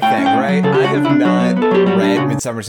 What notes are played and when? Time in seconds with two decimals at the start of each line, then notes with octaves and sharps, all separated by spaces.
0.02 A2 G5
0.18 C#4
0.26 G5
0.33 A2
0.48 F#3
0.63 C#3 A4
0.74 C#3 G4
0.85 F#4
0.94 D4
1.05 E4
1.09 D4
1.25 F#3 F#4
1.40 B3
1.56 B3
1.62 A4
1.71 F#3 G4
1.86 G3 F#4
2.02 D4
2.17 C#3 F#4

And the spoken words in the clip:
thing, right? I have not read Midsummer's